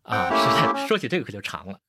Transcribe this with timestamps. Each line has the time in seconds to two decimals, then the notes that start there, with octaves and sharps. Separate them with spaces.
0.12 C4 F#5 G5
0.30 A3 A#3 C#4 E4 G4
0.74 C#4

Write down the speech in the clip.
啊，是在说起这个可就长了。